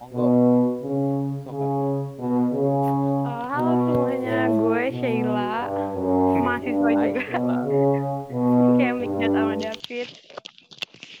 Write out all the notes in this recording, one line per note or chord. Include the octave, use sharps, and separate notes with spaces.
B2
C#3
C#3
B2
C#3
B2
A2
B2
G2
F#2
G2
B2
C#3
B2
G2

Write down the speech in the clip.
monggo. Sok tuh. Eh, halo semuanya, gue Sheila, mahasiswa Hai, juga, Sheila. kayak Mikdad sama David.